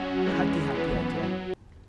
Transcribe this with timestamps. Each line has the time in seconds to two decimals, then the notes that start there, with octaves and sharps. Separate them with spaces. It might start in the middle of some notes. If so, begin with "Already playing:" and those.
Already playing: F#2 F#3 C#4 F#4
0.26 E2 E3 G#3 C#4
0.75 F#2 E3 B3
1.23 F#3